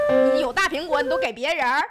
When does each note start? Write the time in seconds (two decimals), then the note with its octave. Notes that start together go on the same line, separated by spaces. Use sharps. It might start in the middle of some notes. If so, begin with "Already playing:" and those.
Already playing: D5
0.09 C4
0.91 C5
0.98 B4
1.06 C5